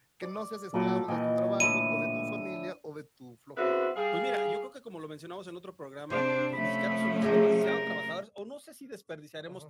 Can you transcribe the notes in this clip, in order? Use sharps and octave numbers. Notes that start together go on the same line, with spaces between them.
D5
A#2 F#3 G3 F4 A4
A#2 E3 D#5 G5 G#5
A2 D3 E4 D#7
C#3 B3 C4 E4 F#4 B4
G3 G#4 F5
C3 C4 D4 C5
F3 A3 C#4 B5
G#3 G4 A#4
A#4 G5